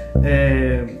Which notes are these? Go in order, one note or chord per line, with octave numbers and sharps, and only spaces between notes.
C2